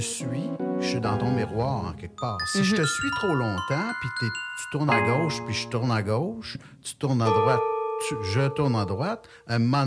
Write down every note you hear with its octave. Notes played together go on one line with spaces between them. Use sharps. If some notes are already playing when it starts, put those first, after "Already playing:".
A#3
E3 C4 C#4
F#3 B3 C#4 F#4
G3 G#3 B3 G4 F5 G#5
G#3
D#6
A6
F6
F7
B5
C6
C7
F#6
F#6
F7
A#2 G#4
A4 A#4 A5 D6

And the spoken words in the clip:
suis, je suis dans ton miroir en quelque part. Si je te suis trop longtemps, puis t'es- tu tournes à gauche, puis je tourne à gauche, tu tournes à droite, tu- je tourne à droite, à un moment